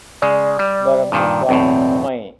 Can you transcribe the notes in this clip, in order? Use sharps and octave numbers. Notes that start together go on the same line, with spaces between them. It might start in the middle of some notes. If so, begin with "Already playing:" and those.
C#3 G#3 D5
G3
G2 A#2 D#3
B1 E2 A2 C4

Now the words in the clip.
เมื่อเรามีความไม่